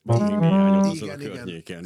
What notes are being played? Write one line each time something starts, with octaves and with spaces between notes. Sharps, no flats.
A#2
G#3
G#3
E3
G3